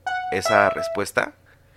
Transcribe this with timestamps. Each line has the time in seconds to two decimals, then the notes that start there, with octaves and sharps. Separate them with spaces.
0.06 F#5
0.45 E5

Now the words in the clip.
esa respuesta.